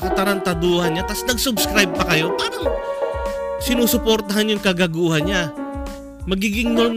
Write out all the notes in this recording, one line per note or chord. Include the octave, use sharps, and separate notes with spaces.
F#4
E4 G4
F#4 A#4
D4 F#4
C#4 E4
D4 F#4
E4 G4
A#4
G4 B4
A#4 C#5
A#4 C#5
C#4
D4
D4
C#4
D4
E4